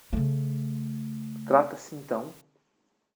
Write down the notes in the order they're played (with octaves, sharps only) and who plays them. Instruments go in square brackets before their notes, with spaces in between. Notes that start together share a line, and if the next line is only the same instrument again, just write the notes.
[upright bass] C#3 A3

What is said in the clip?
Trata-se então